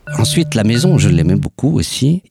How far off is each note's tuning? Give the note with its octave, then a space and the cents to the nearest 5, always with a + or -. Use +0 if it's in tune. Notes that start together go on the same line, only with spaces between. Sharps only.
D3 +25
D3 -20